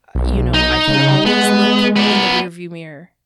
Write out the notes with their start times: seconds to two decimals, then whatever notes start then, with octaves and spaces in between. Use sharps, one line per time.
0.15 B1
0.54 D#4
0.88 C#3
1.26 G#3 B3
1.96 B3 D5